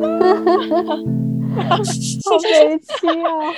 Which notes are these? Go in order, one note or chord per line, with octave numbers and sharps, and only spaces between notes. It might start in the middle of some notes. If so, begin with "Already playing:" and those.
Already playing: A3 E4 A4
C3 E3 A3 C4